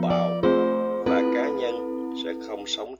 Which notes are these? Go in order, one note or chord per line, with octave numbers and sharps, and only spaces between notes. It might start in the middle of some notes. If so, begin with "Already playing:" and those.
Already playing: F3 B3 F4
D5
A3 C4 F4 G#4 C5
C4 E4 A4 B4